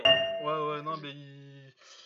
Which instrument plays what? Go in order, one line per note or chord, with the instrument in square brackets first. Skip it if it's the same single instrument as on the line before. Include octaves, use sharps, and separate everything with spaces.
[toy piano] E5 [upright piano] F7